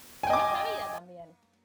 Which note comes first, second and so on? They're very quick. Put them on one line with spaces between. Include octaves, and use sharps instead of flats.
G#5 G5 D#5 D6